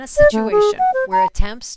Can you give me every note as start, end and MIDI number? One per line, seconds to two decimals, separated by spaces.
0.17 0.28 74
0.32 0.51 57
0.51 0.70 68
0.79 0.91 78
0.94 1.05 72
1.12 1.24 82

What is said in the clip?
a situation where attempts